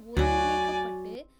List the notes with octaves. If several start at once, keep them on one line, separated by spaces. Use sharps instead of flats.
D2 F#3 F#4 D5 G#5